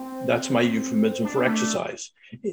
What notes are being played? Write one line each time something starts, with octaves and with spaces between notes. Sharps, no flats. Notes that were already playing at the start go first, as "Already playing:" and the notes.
Already playing: C4
D4
A3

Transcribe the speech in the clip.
That's my euphemism for exercise.